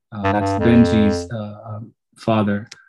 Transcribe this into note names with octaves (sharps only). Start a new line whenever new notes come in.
G2
G#2
G2
F2